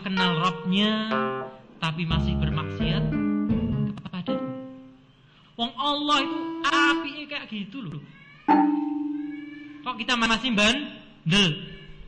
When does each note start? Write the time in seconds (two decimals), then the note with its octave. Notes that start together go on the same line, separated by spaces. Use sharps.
0.17 A#4
1.11 C3
2.10 C#2
2.50 G2
2.80 D#1 D#3 A3
3.12 G#3 D4
3.49 D1 E2 A#2 A3
3.72 C#3 G#3
4.28 C4
6.15 E4
6.71 E4
8.48 D4 D#4 G5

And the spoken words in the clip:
kenal Rabbnya tapi masih bermaksiat kepada Wong Allah itu api kayak gitu loh. Kok kita masih bandel?